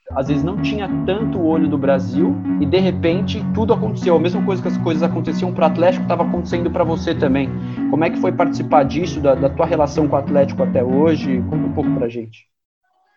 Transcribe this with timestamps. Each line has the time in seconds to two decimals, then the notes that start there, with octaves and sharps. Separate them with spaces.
0.10 E2
0.26 D#3 A#3 C#4
0.41 E2
0.57 D#3 A#3 C#4
0.73 E2
0.88 D#3 A#3 C#4
1.04 E2
1.20 D#3 A#3 C#4
1.35 G#2
1.51 F#3 C#4
1.66 G#2
1.82 F#3 C#4
1.98 G#2
2.13 F#3 C#4
2.29 G#2
2.45 F#3 C#4
2.61 F#2
2.76 C#3 F#3
2.92 F#2
3.08 C#3 F#3
3.23 F#2
3.38 C#3 F#3
3.54 F#2
3.70 C#3 F#3
3.86 B2
4.02 F#3 B3
4.17 B2
4.33 F#3 B3
4.49 B2
4.64 F#3 B3
4.79 B2
4.95 F#3 B3
5.10 B2
5.27 F#3 B3
5.42 B2
5.58 F#3 B3
5.73 B2
5.89 F#3 B3
6.05 B2
6.20 F#3 B3
6.36 E2
6.51 B2 F#3
6.67 E2
6.83 B2 F#3
6.98 E2
7.14 B2 F#3
7.30 E2
7.45 B2 F#3
7.61 B2
7.77 A#3 C#4
7.92 B2
8.08 A#3 C#4
8.24 B2
8.39 A#3 C#4
8.55 B2
8.71 A#3 C#4
8.86 E2
9.02 C#3 E3
9.17 E2
9.33 C#3 E3
9.48 E2
9.65 C#3 E3
9.80 E2
9.96 C#3 E3
10.11 G#2
10.27 F#3 A#3
10.42 G#2
10.58 F#3 A#3
10.74 G#2
10.89 F#3 A#3
11.05 G#2
11.21 F#3 A#3
11.37 F#2
11.52 D#3 A#3 C#4
11.68 F#2
11.83 D#3 A#3 C#4